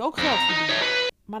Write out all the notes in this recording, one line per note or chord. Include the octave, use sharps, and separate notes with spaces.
F2
A#5
D#4
C#5 E5
B4